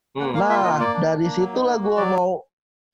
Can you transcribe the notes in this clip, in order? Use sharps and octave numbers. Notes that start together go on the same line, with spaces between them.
A#3 F#5
A#3 F5
F4 E5
A#3 D#5
A#3 D5
D4
D4
A#3
F#3
D#4
A#3
F#4
F#3 D5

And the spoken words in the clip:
Hmm. Nah, dari situlah gua mau